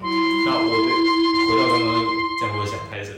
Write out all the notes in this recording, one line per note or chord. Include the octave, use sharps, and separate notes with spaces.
E4 C6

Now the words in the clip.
嗯，那我对。回到刚刚那个，这样会不会想太深？